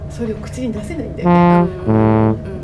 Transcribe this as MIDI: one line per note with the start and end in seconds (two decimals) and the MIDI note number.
1.24 1.62 53
1.87 2.30 45